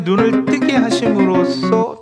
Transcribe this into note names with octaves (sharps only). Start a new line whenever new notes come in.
C3 A#3
G#3 C4
C3 G#3 C4
C4 D#4
C3 C4 D#4
C#4 F4
C3 C#4 F4
C4 D#4
C3 C#4 F4
F#3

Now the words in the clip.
눈을 뜨게 하심으로써